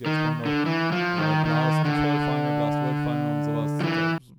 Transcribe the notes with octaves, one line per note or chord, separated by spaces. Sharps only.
D#3
D3
E3
F3
D#3
D#3
D3
F3
E3